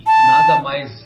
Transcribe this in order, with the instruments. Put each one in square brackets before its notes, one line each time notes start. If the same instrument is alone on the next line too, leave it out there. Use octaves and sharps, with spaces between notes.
[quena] A5